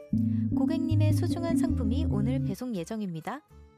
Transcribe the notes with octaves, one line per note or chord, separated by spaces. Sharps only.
G#2 A3 B3
B3 C#4
G#2
C4 D4
C4 D4
B3 C#4
E2 C4 D4
C#3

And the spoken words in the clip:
고객님의 소중한 상품이 오늘 배송 예정입니다.